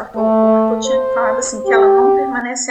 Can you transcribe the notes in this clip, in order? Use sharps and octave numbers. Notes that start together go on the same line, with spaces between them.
A3
C5
G4